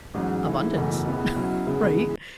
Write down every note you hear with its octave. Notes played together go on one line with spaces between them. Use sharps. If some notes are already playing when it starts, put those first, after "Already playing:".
A1 G#2 F#3 C#4
G#2 E3 A3 E4
F#1 E2 B2 A3
C#2 C#3 G#3 B3 E4
B2 F#3 C#4 E4
D2 C#3 G#3 B3
E3 G#3